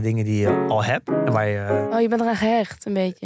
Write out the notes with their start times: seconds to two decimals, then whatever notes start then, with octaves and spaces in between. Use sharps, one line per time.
0.45 C#3 F#3 A3
1.08 C#3 E3 G#3 D#4
1.69 G#3 C#4 G#4 C#5